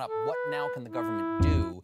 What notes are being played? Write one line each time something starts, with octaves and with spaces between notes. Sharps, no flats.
A4
B4
E4
G1 E2 C#4